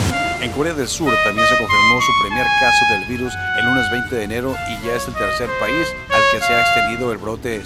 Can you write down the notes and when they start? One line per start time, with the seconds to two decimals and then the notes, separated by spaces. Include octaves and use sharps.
0.11 F5
1.07 D#5
1.38 D#5
1.70 C6
2.01 C#6
2.33 G#5
3.27 F#5
4.53 F5
4.84 C#5
5.15 D#5
5.48 C5
6.11 C#5
6.43 F5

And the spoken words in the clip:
En Corea del Sur también se confirmó su primer caso del virus el lunes 20 de enero y ya es el tercer país al que se ha extendido el brote